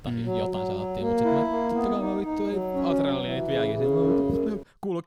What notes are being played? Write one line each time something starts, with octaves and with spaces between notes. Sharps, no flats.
F#3
F#3
F#3
A#3
E4
A#3
B3
D#4
D#4
F#3
C#4
F#3
E3
C#3
C#3
F#2
F#2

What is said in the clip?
tai Mm. jotain salattiin, mutta sitten mä totta kai mä vittu ei adrenaliinit vieläkin siinä, mä vittu kuuluu